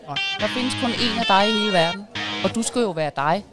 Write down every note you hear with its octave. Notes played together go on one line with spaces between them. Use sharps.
G4
G#2
F#2
A4
A#4
G#2